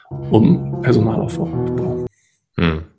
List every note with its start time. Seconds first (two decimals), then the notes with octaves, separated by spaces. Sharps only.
0.11 C#2
0.31 C#2
0.51 C#2
0.73 F3
0.92 E2
1.13 F3
1.33 E2
1.53 B2
1.74 B2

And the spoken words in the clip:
um Personalaufbau. Hm,